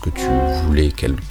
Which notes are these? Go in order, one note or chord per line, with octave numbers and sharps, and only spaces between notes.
C4 F#4 C5